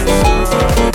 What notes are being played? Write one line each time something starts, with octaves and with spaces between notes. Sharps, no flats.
D3 E3 G3 D4 A4 B4
F#4 A4 G#5
D3 G#3 A#3 C4 C#4
A#3 C#4 F4 G#4 A4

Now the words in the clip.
a summer